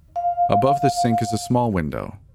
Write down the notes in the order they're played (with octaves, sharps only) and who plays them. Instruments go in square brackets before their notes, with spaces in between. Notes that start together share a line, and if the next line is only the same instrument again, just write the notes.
[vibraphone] F5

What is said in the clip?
Above the sink is a small window.